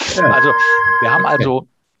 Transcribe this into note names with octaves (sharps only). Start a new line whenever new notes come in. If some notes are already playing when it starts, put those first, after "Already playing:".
A#4 C6 G#6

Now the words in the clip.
Ja. Also wir haben okay. also